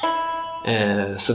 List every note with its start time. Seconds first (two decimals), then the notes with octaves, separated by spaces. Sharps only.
0.03 E4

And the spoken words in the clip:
Eh, så